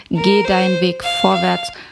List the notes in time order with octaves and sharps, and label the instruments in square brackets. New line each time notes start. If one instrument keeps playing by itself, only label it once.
[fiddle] A#4
C5
F5
F5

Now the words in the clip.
geh deinen Weg vorwärts,